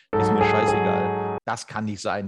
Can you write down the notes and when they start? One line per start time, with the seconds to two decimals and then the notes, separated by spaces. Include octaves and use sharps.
0.13 G#2 A4
0.18 F#3
0.41 G#4
0.68 F#3 G#4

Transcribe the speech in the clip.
ist mir scheißegal. Das kann nicht sein.